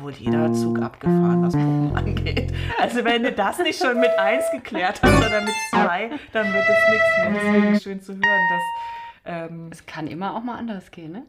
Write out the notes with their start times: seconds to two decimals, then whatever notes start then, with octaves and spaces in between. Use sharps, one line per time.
0.27 A#2
1.06 F3
1.54 D3
1.90 F1
3.96 E5
5.03 G#1 F#2 F#4 D5 C#7 D#7
5.22 F5
5.47 A5 C7
5.73 F#3 G#3 A#3
6.41 E5
7.28 G#3
8.24 A#5